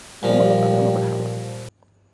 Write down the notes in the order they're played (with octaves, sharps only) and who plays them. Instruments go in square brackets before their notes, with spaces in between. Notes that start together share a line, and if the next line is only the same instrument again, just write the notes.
[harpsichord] A#2 F3 [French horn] G3